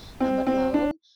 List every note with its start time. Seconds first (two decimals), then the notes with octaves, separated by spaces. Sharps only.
0.20 C4
0.47 C4
0.74 D4